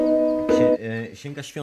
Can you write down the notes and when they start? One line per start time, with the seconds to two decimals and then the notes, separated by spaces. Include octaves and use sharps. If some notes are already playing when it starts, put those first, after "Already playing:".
Already playing: B3 D#4
0.49 B3 D#4